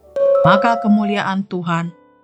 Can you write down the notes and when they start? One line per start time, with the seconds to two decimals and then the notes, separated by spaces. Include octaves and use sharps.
0.16 C#5
0.26 C5
0.35 E6
0.44 F5